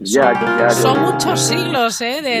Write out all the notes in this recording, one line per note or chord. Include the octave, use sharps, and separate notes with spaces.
G3 C#4
G4
A#3
F4
C3 D#4
C3
D#3 C#4
A#3
C3
A#3